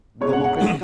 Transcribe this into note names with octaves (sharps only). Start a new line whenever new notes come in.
B2 G#3 C#5
F#5
F#5
F#5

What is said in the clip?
demokratik